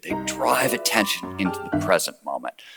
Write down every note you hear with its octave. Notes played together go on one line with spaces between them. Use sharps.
C2 D#4 A#5
F4 F#4 G#4 B4 D5 E5
B5 C6 D6
F#2
G4 G#4 G5 A5 D6 F6
G1 D#3 E5 F5 F#6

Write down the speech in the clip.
They drive attention into the present moment.